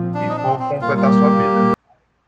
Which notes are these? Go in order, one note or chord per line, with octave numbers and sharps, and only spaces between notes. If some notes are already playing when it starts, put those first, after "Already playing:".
Already playing: A#2 F3 C4
D4
D#4
D4
C4
C4
A#2 G3 A#3 F4
F4
G4